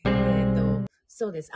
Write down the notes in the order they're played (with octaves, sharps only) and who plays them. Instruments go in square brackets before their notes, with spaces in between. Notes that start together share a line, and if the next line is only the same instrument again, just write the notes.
[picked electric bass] B1 G3 G#3 C4